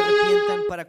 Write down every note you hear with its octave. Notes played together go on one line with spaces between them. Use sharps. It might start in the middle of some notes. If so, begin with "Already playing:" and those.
Already playing: G#4